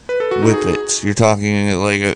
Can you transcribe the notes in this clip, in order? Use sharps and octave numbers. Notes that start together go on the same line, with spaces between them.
B4
A4
F#4
D#4
G#4